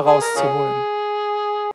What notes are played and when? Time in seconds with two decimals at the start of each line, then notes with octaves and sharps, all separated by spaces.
0.07 G#4
0.21 A#4
0.36 C#4 F4 G#4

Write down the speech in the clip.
rauszuholen?